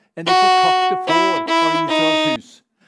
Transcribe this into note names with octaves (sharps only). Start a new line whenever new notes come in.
F#4
E4
E4
D#4